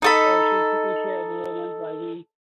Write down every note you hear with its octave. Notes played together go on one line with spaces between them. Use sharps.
D#4 A4 B5